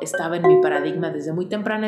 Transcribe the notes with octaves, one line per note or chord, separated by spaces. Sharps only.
C#5
F#4 F5
C#5